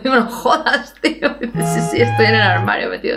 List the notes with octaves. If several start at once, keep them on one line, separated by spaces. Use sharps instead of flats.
E3 G#4 F5
A2 G#5